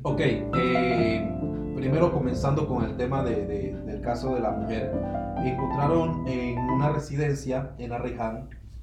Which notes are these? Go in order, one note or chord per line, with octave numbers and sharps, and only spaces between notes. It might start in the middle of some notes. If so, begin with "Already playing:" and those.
A2 G3 D4
C3 F3 B3 E6
F5
F5
G2 F3 C4 E5
D3 F3 A3
E2 C3 E3 G3 C5
C5
B4
G2 D3 A3 D4 C5
F2 C3 F3 C4
F2 D3 F3 B3 D5
C3 G3 B3 D4
B2 B3 E4 E5
G5
G2 D3 A3 C4 E4 F5
E5
C5
C5
G2 E3 B3 D5
G5
F5
C3 F3 A3 C4 E4 G5
B5
A5
E2 B2 G3 B3 E4 B5
B2 B3 E4
A5
C3 E3 G3 B5